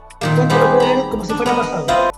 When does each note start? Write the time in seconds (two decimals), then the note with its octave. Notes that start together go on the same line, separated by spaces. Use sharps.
0.21 A#2 D#3 A#3
0.50 G3 B3 C4 D#4 G4 G#4
0.80 A#5 B5
1.29 D4
1.46 B3 A#4 D#5
1.88 C4 E4 F4 D#5 F5